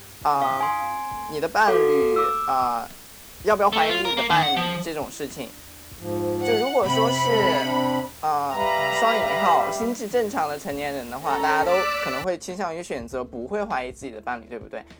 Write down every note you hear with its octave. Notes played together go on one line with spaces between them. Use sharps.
F5 D#6
G#5 C6
F#4 A4 F5 D6
D6 E6
A3
F4
A#4
A#3
D#3
F#5
F3
G#2 F3
F#5
C3 C4 B5
G#3 A4
C4 D4
G3 B4 E5 F5 A#5
C#4 A4 A#5
D5 D6 E6 F#6 B6 D7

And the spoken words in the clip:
啊，你的伴侣啊，要不要怀疑你的伴侣这种事情，就如果说是。啊，双引号，心智正常的成年人的话，大家都可能会倾向于选择不会怀疑自己的伴侣，对不对？